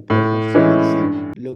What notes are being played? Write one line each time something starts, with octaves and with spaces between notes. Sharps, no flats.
A2
E3 G#3 C#4 E4
G2